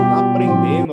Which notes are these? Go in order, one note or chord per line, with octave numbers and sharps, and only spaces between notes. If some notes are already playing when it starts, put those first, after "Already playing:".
Already playing: B2 G3 B3 F4 G4
A2 F3 C4 F4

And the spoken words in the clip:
está aprendendo